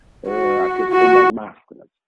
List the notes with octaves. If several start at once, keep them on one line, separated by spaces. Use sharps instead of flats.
F#4
F#4